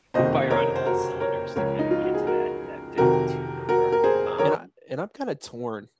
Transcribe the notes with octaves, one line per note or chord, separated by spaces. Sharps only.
F#1 F2 C3 D#3 C5 D#5
A#4 C#5
C5
F#4 A#4
A#4 C#5
C#2 C#3 F3 A#4 C#5
D#4
F4
F#4
G#4
F#4 A#4
F2 C3 D#3 F#3 F#4 A#4
F#4 A#4
A#4
G#4 C5
D#3 F#3 A#4 C#5